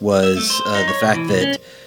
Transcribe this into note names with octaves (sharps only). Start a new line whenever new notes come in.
E5
A3
C5
D#4
C#5
B2
E3
B2
C#4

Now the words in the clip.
was uh, the fact that